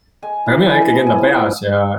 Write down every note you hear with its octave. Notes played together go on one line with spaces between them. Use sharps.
G#3 G#5
B3 E4
G#3 G#5
G#5
B3 E4 A5
G#5
F3 G#5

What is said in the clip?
aga mina ikkagi enda peas ja